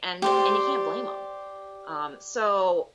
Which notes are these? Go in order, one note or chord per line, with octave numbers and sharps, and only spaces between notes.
G4 C5 D5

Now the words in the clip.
and, and you can't blame them. Um, so,